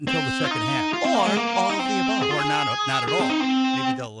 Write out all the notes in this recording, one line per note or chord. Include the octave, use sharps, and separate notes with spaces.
C4
F4
D#4
F4
C4
A#3
G#3
A#3
D#4
C4
G#4
F4
G#4
G#4
C4
D#4
C4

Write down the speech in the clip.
until the second half, Or all of the above. or not not at all. Maybe they'll